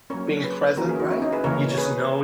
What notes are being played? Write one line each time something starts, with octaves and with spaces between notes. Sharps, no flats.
F#3 A#3 C#4 A#4 C#5
G#4 B4
E3 A#3 C#4 F#4 A#4
E4 G#4
D#4 F#4
C#4 E4
D#4
G#4 B4
C#3 E3 A#3 A#4 C#5
C#5
G#4 B4